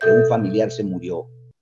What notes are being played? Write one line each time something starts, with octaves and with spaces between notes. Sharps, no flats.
B2 A4 E5 G6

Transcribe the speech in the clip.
que un familiar se murió,